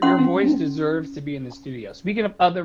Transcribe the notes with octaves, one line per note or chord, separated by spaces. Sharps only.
C#4 F#5 C6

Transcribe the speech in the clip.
your voice deserves to be in the studio. Speaking of other